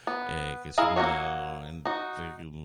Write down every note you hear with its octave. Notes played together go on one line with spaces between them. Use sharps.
B3
E4 G#4 D#5 F5 A#5
F#3 A#3 E4 F#4 C#5
D#4 F#4